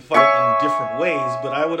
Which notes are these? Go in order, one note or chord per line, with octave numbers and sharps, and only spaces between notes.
C#5 E5 G#5 C#6